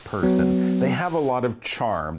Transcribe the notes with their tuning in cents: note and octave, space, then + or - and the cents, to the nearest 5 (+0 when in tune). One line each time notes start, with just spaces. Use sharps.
F#3 +20 B3 +30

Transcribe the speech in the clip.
person. They have a lot of charm.